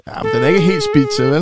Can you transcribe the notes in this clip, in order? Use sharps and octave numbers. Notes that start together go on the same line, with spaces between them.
A4
G#4
A4
G#4
A4
G#4
A4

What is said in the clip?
Ja, men den er ikke helt spidse, vel?